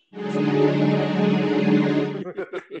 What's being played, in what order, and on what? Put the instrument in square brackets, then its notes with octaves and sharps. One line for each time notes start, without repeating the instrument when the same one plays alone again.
[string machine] D3 F#3 G#3 D4 D#4 G#4